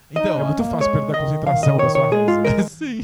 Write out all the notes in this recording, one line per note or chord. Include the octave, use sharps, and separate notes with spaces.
D#4 D#5
C#4
A#3
G#3 C#5
D#3 D#5
F3 F5
D#3
C#3 D#5
D#3 C#5
C#5
G#3 G#4
F4
A#4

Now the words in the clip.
Então, é muito fácil perder a concentração da sua reza. Sim.